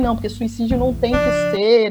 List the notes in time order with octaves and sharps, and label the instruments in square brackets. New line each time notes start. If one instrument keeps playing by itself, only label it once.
[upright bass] G1 A#3
A#1 E2
[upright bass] C#3 F3 [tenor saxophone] D4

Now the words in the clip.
não, porque suicídio não tem que ser